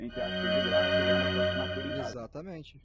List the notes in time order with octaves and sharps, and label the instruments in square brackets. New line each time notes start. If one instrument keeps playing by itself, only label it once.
[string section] F#2 F#3 D#5 F#6 G6